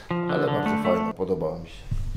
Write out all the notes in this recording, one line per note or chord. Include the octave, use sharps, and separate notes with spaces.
F3
D3
D3
A3
A3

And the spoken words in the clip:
ale bardzo fajna, podobała mi się.